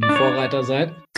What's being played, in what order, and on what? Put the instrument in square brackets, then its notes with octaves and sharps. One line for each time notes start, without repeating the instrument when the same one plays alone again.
[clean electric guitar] D5
D4
C#5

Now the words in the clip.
die Vorreiter seid.